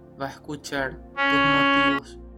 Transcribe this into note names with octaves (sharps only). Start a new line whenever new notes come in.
C#4